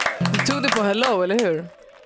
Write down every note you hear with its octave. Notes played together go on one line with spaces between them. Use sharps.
C3 F3
D#6 E6